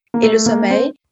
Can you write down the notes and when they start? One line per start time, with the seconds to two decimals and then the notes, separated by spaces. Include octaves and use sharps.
0.14 A#3
0.23 A3
0.46 A#3
0.71 C4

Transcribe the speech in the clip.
et le sommeil.